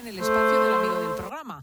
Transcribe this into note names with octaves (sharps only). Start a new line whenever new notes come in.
A3 C5